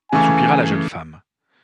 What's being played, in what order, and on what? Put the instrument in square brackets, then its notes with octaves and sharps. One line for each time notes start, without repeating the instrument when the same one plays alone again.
[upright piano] C#3 E3 A3 [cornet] G#5